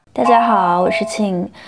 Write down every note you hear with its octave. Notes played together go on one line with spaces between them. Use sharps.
F5 G#5 C6 C#6 E7
E5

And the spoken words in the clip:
大家好，我是庆，